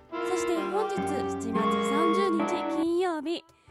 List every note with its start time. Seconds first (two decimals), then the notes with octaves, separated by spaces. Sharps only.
0.12 A#3 E4 F4
0.55 G3 F4
0.77 G4
0.97 F#2
1.56 G#3 A#3 C#6
2.40 F#3 D4 E4